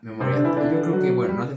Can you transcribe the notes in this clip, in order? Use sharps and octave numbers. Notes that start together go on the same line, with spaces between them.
C3 C4
D3 D4
E3 E4
D3 D4
F#3 F#4
G3 G4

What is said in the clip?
memoria. Y yo creo que, bueno, no hace